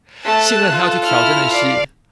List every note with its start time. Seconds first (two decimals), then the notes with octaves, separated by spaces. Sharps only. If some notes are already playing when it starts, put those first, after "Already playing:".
0.25 A3 A5 F#6
0.70 F4 A4
1.04 E4 F6
1.53 D5 F5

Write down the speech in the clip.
现在他要去挑战的是